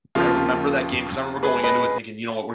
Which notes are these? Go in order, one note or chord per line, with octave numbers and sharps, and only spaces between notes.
D#2 C#3 F3 F4
G#4 B4
B4 D#5